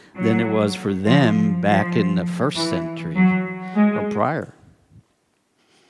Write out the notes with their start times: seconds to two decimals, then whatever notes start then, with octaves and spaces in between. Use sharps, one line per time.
0.16 F#3
1.06 F3
1.66 F3
2.55 E3
3.16 F#3
3.75 G#3